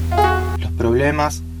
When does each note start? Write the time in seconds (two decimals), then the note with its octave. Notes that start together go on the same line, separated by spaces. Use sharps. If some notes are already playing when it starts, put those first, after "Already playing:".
0.11 F4
0.18 G#4
0.24 F#4